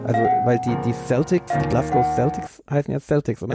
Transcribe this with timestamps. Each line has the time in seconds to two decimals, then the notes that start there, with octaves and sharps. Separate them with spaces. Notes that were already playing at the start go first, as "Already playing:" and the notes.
Already playing: A#2 G#3 C4
0.14 F5
0.25 F#5
0.67 C#2 C#3 F3 A#3
1.50 D#2 D#3 A#3 C#4 F4 F5
1.92 F#5